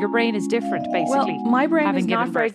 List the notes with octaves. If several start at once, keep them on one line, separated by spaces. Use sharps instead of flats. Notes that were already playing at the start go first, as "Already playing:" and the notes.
Already playing: G#3 C#4 F4 G#5 A#5
G#3 C#4 F4
F5
F#3 B3 D#4 D5 E5
D#5 F5
F5 G5
F#5 G#5
G#3 B3 D#4 F#4 F#5 G#5
F#3 A#3 C#4 E4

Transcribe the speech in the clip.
Your brain is different, basically. Well, my brain is not very birth.